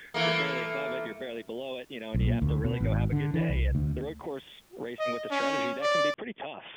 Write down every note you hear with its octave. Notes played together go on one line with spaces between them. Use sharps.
E3 A3 A#3
B1
A#2
D2
B2
G#1
D3
E3
C2
D2
D#5
C#4
D5